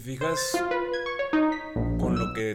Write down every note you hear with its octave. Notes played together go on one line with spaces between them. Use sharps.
C5
A6
F4
B4
G#6
C#6
C#5
D#4
B6
A#1
B1
E6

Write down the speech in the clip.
fijas con lo que